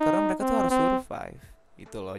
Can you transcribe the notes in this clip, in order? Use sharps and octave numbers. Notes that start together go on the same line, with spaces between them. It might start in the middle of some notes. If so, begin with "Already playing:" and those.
Already playing: D#4
C4
C4